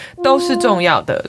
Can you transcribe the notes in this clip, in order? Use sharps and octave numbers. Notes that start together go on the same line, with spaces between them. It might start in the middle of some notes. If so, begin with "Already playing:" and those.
F4